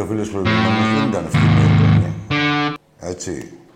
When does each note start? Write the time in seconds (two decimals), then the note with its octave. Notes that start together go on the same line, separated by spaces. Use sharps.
0.46 A2
1.34 D#2 G#2
2.31 D3